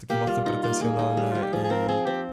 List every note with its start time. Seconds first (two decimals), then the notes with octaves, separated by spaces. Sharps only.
0.10 A#3 G4
0.27 G3 F4
0.45 D#4 F4
0.63 A#3 F4
0.81 A#3 G#4
0.99 D#4
1.17 G3
1.31 G3 F4
1.43 G4
1.53 F3 G#4
1.64 G#4
1.70 C4 A#4
1.88 C4 G#4
2.06 C4 G4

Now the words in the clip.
taki mocno pretensjonalny i